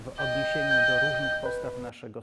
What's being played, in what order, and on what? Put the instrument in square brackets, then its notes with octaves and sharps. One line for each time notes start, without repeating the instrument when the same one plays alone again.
[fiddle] D#5 [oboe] G5
[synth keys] G6
B4